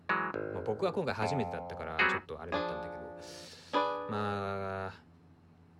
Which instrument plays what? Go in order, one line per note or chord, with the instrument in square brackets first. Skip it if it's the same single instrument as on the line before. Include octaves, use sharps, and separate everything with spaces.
[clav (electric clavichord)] E3 F#3 G#3
G#1
F2
F#3 G3 B3 C4 F#4 G#4
[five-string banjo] F3 D4 G#4
D4 G#4 B4 C5 D5